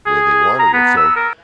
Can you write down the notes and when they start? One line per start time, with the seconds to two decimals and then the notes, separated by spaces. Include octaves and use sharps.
0.06 G#4
0.59 A#5
0.73 B3
0.97 E6
1.16 A#4